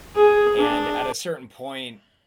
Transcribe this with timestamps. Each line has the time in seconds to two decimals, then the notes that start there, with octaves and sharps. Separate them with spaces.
0.15 G#4
0.59 D4